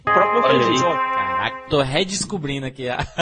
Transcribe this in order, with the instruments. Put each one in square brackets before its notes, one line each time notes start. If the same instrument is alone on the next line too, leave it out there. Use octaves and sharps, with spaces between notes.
[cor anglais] C4 [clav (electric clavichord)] G#4 D#5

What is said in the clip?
O próprio Olha Morpheus aí. diz, olha, Caraca, tô redescobrindo aqui a,